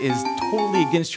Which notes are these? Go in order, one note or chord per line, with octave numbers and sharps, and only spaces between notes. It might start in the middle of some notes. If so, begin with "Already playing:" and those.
Already playing: G4
C4 G#5
C#4 A5
F4 A#5
G#4 G#5
C4 A5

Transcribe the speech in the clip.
is totally against